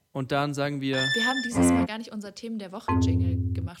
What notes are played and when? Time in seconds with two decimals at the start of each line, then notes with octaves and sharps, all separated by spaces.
0.94 A6
1.54 F2
2.88 F2 G#2 C4